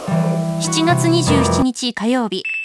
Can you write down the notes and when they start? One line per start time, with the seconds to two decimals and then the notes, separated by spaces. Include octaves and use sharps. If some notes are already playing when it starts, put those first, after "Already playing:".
0.07 E3 G3
0.64 E4 F#4
0.89 C3
1.26 F2 G3 A3 A#4 B4 D6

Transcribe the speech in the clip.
7月27日火曜日、